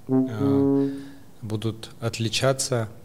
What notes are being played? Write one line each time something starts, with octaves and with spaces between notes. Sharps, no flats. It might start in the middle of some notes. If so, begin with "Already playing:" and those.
C3
C#3